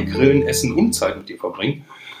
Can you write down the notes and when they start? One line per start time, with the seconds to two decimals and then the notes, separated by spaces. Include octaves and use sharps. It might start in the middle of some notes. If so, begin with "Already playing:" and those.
Already playing: F2 E3 G3 D4
0.15 A4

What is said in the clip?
Grillen, Essen und Zeit mit dir verbringen.